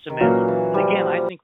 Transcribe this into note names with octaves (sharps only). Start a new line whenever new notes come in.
D#3
A#2 E3 F#3 A#3 C#4 F#4
E3
F3 G3